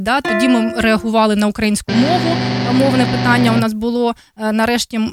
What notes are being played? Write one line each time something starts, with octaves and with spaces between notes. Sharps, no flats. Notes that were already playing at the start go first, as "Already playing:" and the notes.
F4 E5
B2 G3